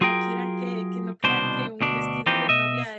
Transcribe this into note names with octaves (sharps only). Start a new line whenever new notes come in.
F#3 F4 G#4 A#4 G5
C2 B2 D#3 D4 C5
D2 B2 D4
E3 F3 C4 D#4 G4
B2 D#5 E5